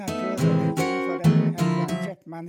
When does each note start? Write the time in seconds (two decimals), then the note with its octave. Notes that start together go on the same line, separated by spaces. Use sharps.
0.08 A3 B3 D#4 E5
0.37 A2 C3 D#3 E3 G#3 C4
0.77 C#4 F#4 A#4 C5 F5 F#5
1.24 D#3 E3 F#3 G#3 A3 B3
1.58 D3 F3 E4 F4 A#4
1.88 F3 F#3 E5